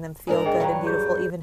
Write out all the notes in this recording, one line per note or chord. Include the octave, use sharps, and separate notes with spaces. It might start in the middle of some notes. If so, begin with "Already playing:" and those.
G#2 D4 A#4
G#4 D#5 G5
G2 F#3 F5 G5 A#5
G4 G#4 G6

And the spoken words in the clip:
them feel good and beautiful, even